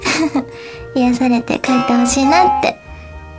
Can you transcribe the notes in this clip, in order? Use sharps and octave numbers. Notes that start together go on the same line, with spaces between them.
C4 C#4 E4
C4 G#5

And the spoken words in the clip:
癒されて帰ってほしいなって